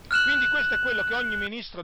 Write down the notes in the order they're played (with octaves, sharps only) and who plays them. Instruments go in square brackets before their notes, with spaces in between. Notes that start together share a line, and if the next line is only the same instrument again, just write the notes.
[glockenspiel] F6 F#6 E7 F#7